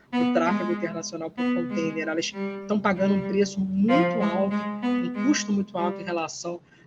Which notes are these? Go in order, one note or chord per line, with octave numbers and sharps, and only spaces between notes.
B3
G#3
B3
G#3
G3
G3
F3
G#3
G#3
B3
G#3
G3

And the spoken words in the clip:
o tráfego internacional por container, elas estão pagando um preço muito alto, um custo muito alto em relação